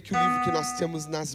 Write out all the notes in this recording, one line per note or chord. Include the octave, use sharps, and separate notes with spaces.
B3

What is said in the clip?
que o livro que nós temos nas